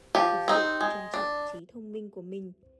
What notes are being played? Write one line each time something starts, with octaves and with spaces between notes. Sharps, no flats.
F3 G4
C4 D#4
G#3
D4